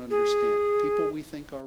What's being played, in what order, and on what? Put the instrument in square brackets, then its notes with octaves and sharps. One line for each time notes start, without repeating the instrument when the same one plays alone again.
[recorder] G#4